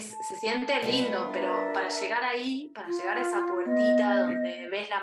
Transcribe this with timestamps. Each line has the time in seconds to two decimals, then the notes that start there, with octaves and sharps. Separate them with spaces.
0.11 A5
0.82 G3 B3 F4 D#5
1.23 D4 A#4 B4 E5
2.86 F4
3.66 B3 D#5